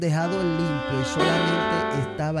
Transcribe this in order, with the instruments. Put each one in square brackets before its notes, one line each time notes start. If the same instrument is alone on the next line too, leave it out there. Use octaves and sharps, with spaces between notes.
[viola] C4 D4
[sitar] G3 F#4 [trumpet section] A3